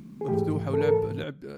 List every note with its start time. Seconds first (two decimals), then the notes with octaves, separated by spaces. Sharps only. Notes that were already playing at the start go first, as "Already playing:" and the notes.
0.21 G#4
0.28 G#2 E3 A3 G4
0.74 A4
0.80 A#4
0.88 A4